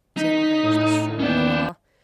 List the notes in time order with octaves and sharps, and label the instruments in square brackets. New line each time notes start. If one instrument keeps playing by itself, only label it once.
[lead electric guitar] D#4 [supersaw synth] B6
[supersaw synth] A2
[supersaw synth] D#2 B3 G5 [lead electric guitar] C#4 D5